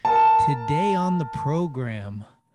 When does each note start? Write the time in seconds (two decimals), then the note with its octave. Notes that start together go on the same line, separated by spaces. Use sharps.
0.05 A#4 A5